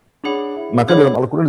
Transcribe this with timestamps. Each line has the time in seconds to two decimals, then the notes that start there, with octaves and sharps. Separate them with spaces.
0.24 D4 G#4 C#5 F#5 B5 D6
0.56 E4
0.88 D4 G#4 C#5 F#5 B5 D6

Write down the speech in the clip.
Maka dalam Al-Quran